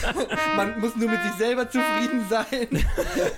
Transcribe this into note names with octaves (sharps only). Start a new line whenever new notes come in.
D#4
F4
D#4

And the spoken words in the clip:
Man muss nur mit sich selber zufrieden sein.